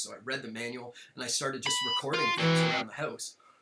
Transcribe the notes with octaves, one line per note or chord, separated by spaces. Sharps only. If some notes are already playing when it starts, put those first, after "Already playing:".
B5
F4
E3 C4 F#4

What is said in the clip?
So I read the manual and I started just recording things around the house.